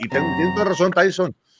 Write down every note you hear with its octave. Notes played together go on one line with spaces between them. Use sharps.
F#2 C3 A#5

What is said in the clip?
Y tengo, tiene toda razón, Tyson.